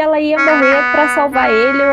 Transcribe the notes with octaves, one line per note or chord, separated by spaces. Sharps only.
C#4
B3
C#4
B3
B3
C#4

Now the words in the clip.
ela ia morrer pra salvar ele ou